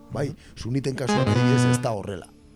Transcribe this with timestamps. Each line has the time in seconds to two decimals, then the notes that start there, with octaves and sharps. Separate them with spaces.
1.09 G#3
1.18 C3
1.27 G#2
1.35 B2